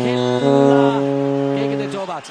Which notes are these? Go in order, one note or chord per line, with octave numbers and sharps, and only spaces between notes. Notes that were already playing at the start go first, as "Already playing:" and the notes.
Already playing: B2
C#3
C#3